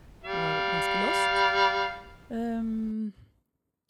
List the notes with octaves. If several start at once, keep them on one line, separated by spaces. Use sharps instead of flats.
G3 F5